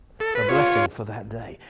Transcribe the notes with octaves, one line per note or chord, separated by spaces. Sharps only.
A4
B4
F4 C#5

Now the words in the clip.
The blessing for that day.